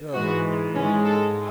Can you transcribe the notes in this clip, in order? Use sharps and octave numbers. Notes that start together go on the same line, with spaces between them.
G#2 E3 G#3 F#4
G#2 G#3 C#4
A4